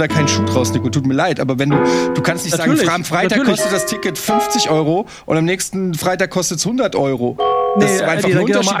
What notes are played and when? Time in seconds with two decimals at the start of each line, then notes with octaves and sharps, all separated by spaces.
0.10 G2 A3 E4
1.70 F3 B3 C4 G#4
3.58 F4 G4 D#5
4.28 G#4 E5 G5 G#5
7.38 G#4 B4 F5 F#5 C#6 G7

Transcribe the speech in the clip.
da kein Schuh draus, Nico. Tut mir leid, aber wenn du, du kannst nicht natürlich, sagen, am Freitag natürlich. kostet das Ticket 50 Euro und am nächsten Freitag kostet es 100 Euro. Das nee, ist einfach Eddie, ein Unterschied.